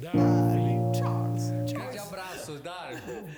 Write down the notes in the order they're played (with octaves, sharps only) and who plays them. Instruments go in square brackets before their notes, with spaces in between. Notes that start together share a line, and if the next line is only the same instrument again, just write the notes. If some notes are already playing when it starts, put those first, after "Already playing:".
[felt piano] A#2 F3 [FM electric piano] D4 C#5